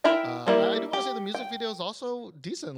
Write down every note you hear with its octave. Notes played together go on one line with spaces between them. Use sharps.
E4 A#4 E5 G5
G3 A#3 E4
G4
G5